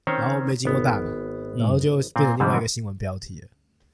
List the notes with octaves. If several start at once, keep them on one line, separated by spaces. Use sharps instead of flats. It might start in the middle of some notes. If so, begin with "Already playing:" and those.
D#3 C4 C#4 C5 C#5
G#1 B3
A#2 C4
G#2 D3 E3 F3 G3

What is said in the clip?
然后没经过大脑，然后就变成另外一个新闻标题了。